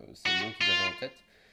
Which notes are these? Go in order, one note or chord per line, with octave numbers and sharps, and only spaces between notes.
F#4
F4